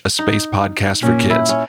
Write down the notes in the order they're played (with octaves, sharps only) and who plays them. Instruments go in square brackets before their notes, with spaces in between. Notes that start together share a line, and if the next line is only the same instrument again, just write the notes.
[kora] D#4
[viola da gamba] A#2 [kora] C#4
[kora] E4
C#4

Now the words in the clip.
a space podcast for kids.